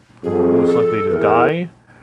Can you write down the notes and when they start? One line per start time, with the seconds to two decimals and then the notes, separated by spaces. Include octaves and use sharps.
0.23 F2 G#4
0.67 A4
1.10 E2 B4
1.14 A#4